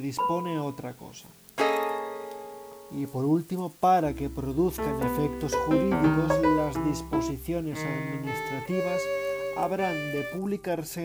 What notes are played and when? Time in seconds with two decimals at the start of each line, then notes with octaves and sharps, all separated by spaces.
0.19 B4 B5
1.58 A#3 C#4 G#4 A4 D#5
4.78 A3
5.01 B3
5.52 B4
5.71 C4
5.91 E2
6.04 D#3
6.30 C#5
6.43 B4
6.75 E3
7.13 E4
7.74 D#3
8.25 A4
8.69 C#5
9.79 D5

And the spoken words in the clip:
dispone otra cosa. Y por último, para que produzcan efectos jurídicos, las disposiciones administrativas habrán de publicarse